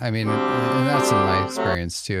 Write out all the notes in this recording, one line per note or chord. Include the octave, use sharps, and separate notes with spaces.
D2 D3 G3 C4 D4 G4
D2 D3 G3 D4 G4
C3 F#3 A3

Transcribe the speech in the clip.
I mean, and, and that's in my experience too.